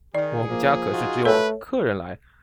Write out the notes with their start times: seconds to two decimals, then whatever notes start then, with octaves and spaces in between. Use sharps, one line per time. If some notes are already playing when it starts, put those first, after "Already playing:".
0.15 D#3 G#4 D5
0.48 F3 A#3
0.92 D#4 F4 F#4
1.25 A3 A4 B4 C#5 E6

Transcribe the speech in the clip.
我们家可是只有客人来